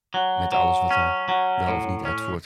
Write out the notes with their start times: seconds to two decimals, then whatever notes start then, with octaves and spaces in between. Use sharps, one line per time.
0.14 F#3
0.52 F#3
0.91 C#4
1.29 F#3
1.68 A2
2.05 C#4